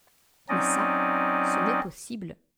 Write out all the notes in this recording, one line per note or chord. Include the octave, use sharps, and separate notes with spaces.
F#3 C4 C#4 D#4 D5 D#5